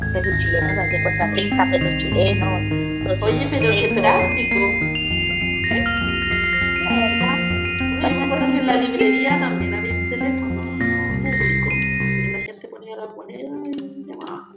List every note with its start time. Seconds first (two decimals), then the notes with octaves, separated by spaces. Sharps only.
0.01 G#1 G#6
0.24 A#6
0.32 G#1
0.46 A#6
0.62 D#3
0.69 C7
0.81 C7
0.91 G#1 D#7
1.22 G#2
1.36 F7
1.52 C4
1.81 D#3 F7
2.12 G#2
2.27 D#7
2.42 D#3
2.71 D#3
3.01 G#1
3.31 D#3
3.60 D#3 D#7
3.91 A#3
4.06 D#7
4.20 F2 C7
4.32 D#7
4.51 A#3 C7
4.81 D#3
4.95 F7
5.11 F2
5.41 F2 D#7
5.64 A#6
5.71 A#3
5.86 F6
5.97 F2 F7
6.09 D#7
6.22 A#6
6.31 F2 C7
6.44 C7
6.53 A#6
6.61 F2
6.76 D#7
6.84 F7
6.90 A#3 D#7
6.99 F7
7.21 F3 D#7
7.50 F2
7.65 D#7
7.80 C4
8.10 F3 D#7
8.41 C4
8.70 C4
9.01 C4 C7
9.30 F3
9.60 F2
9.90 F2
10.21 C4
10.50 F2
10.81 A#2 A#6
11.10 C2
11.26 C7
11.33 A#6
11.40 C2 C7
11.70 C2 D#7
12.00 C2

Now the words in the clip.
en pesos chilenos, haz de cuenta 30 pesos chilenos, Oye, pero qué práctico. Sí, la verdad. Bueno, yo me acuerdo que en la librería también había un teléfono público la gente ponía la moneda y llamaba.